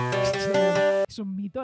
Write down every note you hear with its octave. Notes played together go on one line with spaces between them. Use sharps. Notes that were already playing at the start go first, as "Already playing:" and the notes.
Already playing: B2
G3
G3
D4
G3